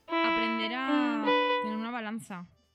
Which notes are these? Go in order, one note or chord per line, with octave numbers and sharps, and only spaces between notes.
E4
D4
B4